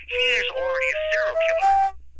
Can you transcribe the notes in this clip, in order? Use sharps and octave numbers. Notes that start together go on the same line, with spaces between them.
B4
C5
D#5
E5
G5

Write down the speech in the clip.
he is already a serial killer.